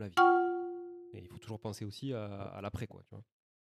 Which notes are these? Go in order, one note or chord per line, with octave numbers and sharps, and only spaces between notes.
F4 F#5 G5 C#6 F6